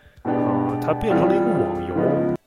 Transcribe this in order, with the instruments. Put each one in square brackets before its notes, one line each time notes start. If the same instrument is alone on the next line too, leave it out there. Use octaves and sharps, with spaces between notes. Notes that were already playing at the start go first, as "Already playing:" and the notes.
[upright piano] B2 G#3 B3 D4 G4
E3 G3 C4 F4 G#4
C#3 F3 G#3 B3 D#4